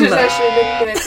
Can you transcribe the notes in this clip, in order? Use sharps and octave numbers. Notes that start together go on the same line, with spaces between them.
B3 B4 F5 G#5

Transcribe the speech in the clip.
ближайшие лет пять.